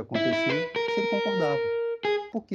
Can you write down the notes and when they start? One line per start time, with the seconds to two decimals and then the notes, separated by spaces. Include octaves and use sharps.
0.15 E4
0.33 E4
0.50 B4
0.76 A#4
0.88 A#4
2.05 G#4